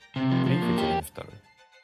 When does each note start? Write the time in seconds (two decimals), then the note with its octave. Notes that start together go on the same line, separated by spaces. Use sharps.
0.16 C3
0.31 F3
0.46 F3
0.62 A#3
0.78 G4